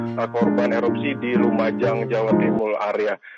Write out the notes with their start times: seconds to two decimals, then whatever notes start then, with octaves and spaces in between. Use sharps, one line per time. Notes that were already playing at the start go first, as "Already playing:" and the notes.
Already playing: A#2
0.41 G#3 D4
0.88 A#2
1.35 G#3 D4
1.83 C3
2.30 F3 G#3 D#4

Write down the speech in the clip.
uh, korban erupsi di Lumajang, Jawa Timur area.